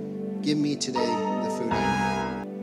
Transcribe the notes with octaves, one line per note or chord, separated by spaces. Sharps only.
A4 D#5 A#5
C2 G3 G#5 A#5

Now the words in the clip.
give me today the food I need.